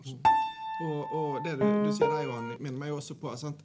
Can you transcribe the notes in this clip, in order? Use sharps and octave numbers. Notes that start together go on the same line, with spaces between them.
A5
G#3
A#4